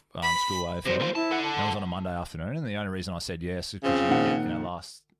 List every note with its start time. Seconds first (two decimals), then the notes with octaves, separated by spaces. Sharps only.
0.22 B5
0.86 C3 F#3 C5
1.00 D#2 F4
1.15 E4 A5
1.31 A4 F#5
1.44 A5
3.83 C#3 F3 C4
4.08 A#2 D#3 F#5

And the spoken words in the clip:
um, school AFL, and it was on a Monday afternoon. And the only reason I said yes is because you get, you know, last